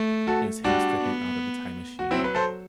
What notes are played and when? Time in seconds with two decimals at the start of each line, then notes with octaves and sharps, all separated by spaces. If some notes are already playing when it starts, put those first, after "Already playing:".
Already playing: A3
0.27 F#4 A4
0.64 G3 D4 F#4
1.00 B3
1.99 F#4
2.11 F#3 C4 E4
2.24 B4
2.35 A4 C5